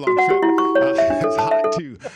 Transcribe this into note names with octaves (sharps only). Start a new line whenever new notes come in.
F#4
F#5
G4
E4
C#6
C#5
E5
D4
A4
A5
E5
A4